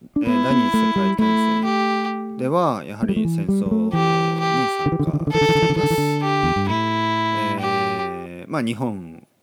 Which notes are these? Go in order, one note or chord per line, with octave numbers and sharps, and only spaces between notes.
D4
B3 E4
B3
A3
G3
A3 E4
G4
A3
G3
A3
E3
G3
G3
A3
E3 G4
G4
D3
E3
D3
E3
D3
E3
D3
E3 A4
D3
E3
D3
E3
D3
E3 A4
D3
E3
D3
G4
E2
G2
A2 E4
G4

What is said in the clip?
えー、第二次世界大戦ではやはり戦争に参加しています。えー、まあ日本